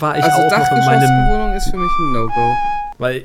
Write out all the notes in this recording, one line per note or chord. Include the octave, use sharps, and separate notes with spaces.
F#5
F#5
D6
G#5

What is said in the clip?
war ich also auch noch in meinem. Wohnung ist für mich ein No-Go. Weil